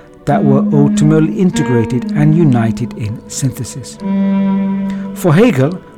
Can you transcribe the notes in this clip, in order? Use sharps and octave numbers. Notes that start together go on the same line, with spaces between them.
G#3
G#3
A#3
G#3
G3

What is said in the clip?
that were ultimately integrated and united in synthesis. For Hegel,